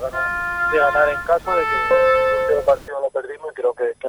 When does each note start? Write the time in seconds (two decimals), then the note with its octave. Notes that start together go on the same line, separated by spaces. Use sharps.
0.14 F4
1.47 A4
1.91 C5